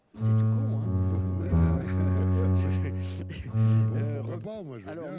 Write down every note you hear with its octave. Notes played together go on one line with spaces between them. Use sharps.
A2
F#2
E2
F#2
A2